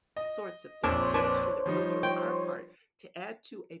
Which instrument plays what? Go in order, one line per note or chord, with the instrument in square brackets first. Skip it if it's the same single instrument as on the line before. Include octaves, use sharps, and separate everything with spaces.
[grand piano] D#5
[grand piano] A#1 F2 [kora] D4 [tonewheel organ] C5 C#5
[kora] D4 B4
[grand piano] F3 G3 D#4
[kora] G5